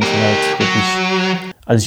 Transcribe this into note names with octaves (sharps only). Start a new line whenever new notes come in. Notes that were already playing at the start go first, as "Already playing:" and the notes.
G4 A#4
F#3